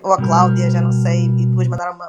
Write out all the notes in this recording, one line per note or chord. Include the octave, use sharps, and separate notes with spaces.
B2 G3 A#4